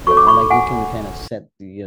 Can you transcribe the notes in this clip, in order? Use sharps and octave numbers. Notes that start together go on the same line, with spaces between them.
F#4 A4 C#5 C#6
D6
B5 C#6
F#5 G#5